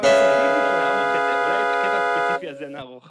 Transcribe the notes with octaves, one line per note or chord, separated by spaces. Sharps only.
C#4 G#4 B4 E5 F5